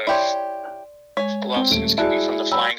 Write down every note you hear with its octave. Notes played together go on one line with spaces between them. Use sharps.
E4 G4 C#5 D5 C6
G#3 C#5 G#5
C4 G7
D#1 A3 D7
E4 F#4 G#4 D5 A5
F#3 G5 B5 E6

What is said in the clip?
of a lot of students can be from the flying